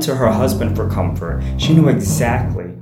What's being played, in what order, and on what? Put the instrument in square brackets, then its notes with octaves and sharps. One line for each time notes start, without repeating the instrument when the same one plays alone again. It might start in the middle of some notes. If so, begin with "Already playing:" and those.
[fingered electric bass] F1 F#2 G#3
G1 F#2
C2
C#3 F#3 C#4
G2 D#3
A1 F#2 A#2 D#3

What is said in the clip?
to her husband for comfort. She knew exactly